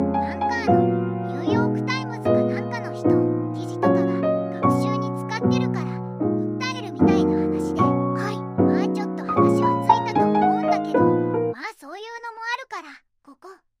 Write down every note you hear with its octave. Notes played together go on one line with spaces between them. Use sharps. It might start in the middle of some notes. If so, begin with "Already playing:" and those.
Already playing: F2 C#3 G#3 C#4
G#5
G#5
A#2 F#3 B3 F5
B2 G#3 D#4
A#2 G#3 B3 D#5
A#2 F3 B3 D#4
A#2 F#3 C#4 C#5
D#5
B2 F#3 C#4 C#6
B2 F#3 B3
A#2 G#3 D#4
F2 D#3 F#3 A#3
B2 F#3 C#4 C#6
C#3 F#3 B3 D#4
D#6
A#2 F3 G#3 C#4 C#6
B5
A#5
D#3 G#3 D#4 G#5
G#5
F#5
D#5
F5
A#2 F3 B3 D#4 B4
A#4